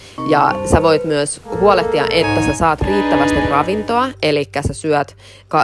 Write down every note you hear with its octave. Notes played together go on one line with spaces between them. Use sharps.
C3 D#4 C#6
G2 G3 C5 A5
B4
G#3 A#3 A4
G#2 D#4 C#5 G#5
D4 D#4 G#4 B4